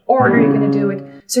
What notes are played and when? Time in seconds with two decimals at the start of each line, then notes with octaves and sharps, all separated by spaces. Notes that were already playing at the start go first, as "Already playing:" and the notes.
0.20 B2
0.25 G3
0.31 E3
0.37 C#3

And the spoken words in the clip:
order you're going to do it so